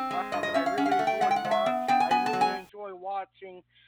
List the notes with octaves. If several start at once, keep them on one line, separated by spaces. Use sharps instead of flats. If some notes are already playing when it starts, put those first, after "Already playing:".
Already playing: C4
G#3
G2 D#5
D#5
C#4 E5
F5
C#4 F#5
F5
F#5
A3
G5
G#3 F#5
G5
F#5
G#3
E5
B3
B3 G5
G#5
B3 G#5
A5
F#3
G#5